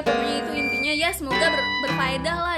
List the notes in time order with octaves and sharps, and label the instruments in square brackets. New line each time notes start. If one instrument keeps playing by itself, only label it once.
[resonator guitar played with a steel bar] G#3 A#3 B3
[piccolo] D7
[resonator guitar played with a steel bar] F#3 G4 A4 [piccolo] B5
[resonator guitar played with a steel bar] G2
G2 E3